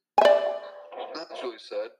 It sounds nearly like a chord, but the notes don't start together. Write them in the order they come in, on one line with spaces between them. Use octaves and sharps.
G#5 E5 D5